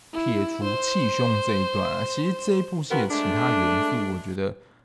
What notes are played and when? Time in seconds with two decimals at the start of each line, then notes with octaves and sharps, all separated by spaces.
0.13 E4
0.64 C5
2.91 C3 B3 F4 F#4 A#4
3.11 G#3 A3 D4